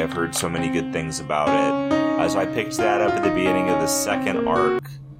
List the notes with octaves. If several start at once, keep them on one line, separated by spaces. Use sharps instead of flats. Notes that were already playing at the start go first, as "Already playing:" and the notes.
Already playing: C4
C4
C#4
D#4
F4
F4
F4
D#4
C#4
C#4
C4
A#3
F#4